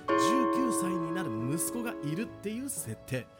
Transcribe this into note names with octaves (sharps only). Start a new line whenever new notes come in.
E4 G#4 C#5 C6 C#6